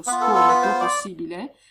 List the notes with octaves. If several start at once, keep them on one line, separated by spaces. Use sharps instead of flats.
B3 F4 B4
A4
A4
B4
C5
D5